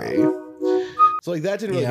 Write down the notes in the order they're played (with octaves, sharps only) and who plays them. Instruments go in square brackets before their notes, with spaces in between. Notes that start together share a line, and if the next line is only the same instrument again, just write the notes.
[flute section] D#4 F#4 B4
D#4 F#4 B4
D#6